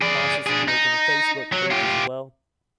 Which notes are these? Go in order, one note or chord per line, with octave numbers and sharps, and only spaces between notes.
G#4 D5
D4 G#4
D#4
F#3
F4 G4